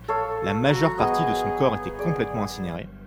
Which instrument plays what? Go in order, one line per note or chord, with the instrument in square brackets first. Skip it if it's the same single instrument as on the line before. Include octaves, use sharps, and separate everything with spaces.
[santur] A4 C#5 F5
[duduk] F#4 [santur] A#5
[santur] B3 D#5 [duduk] G#4
[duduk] G#4 [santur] D5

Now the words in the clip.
La majeure partie de son corps était complètement incinérée,